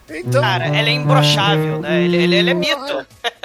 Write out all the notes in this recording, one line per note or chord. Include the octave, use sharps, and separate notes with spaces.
B2
D3
D3
D#3
F3